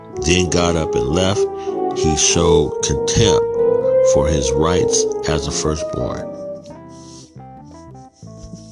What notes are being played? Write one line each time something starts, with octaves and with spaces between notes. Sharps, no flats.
F#4
D3 G3 C4 D#4 G#4
G#4
C#3 E3 G3 G4
G4
A2 E3 A3 C#4 F#4
G4
C3 F3 G#3 A4
A#4
D#3 F#3 B3 D#4
A#4
G#2 F3 A3 C4 B4
C5
C3 E3 G#3 B4
A#4
B2 G3 C4 D#4 A4
G#4
F2 C#3 F3
D#5
F2 D3 F#3 A#3 D#4 D5